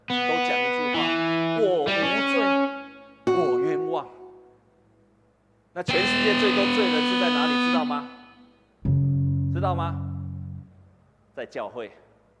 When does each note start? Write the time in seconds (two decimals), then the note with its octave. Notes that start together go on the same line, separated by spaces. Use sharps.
0.10 B3
0.94 E3
1.87 G3
2.03 C#4
3.27 F#4
5.89 B3 G5
8.85 F#2 C#3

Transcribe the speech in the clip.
都讲一句话：我无罪，我冤枉。”那全世界最多罪人是在哪里？知道吗？知道吗？在教会，